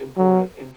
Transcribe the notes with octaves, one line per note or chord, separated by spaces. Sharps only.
F#3